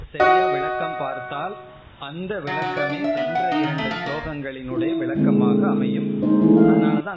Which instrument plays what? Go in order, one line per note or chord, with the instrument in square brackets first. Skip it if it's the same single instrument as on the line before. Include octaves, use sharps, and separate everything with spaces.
[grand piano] F#4 D#5
[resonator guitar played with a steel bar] F#3
F#3
D5
D4
E5
B3
F#5
D#4
D#3
A3
F3
A#3
[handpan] E4 F4
D3 G#3 A#3 C4
G#3 A#3 C#4 D#4 C5
E3 A3 B3 C#4 D#4 E4
C#4 F5